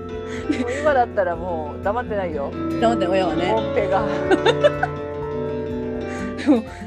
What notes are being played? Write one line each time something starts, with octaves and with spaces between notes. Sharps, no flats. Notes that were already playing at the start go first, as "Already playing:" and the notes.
Already playing: B2 A4
A3 B4
B2
A3 G4
B2
B2 F#4
F#3
A3
B2
B2
A3
B2
A3
A3
B2
D3 E4
D3
A3
D3
A3 C#4
D4
D3 C#4
D3 C#4
D3
D3 D4
D3
F#4
A3
B4
D3
A3 A4
D3
D3
D3
B2
B2
B2
G3
B2 G4
B2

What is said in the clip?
もう今だったらもう黙ってないよ。黙って親はね。モンペが。でも